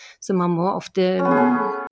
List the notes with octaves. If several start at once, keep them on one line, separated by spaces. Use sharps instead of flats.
C#4
B3
G#4
A3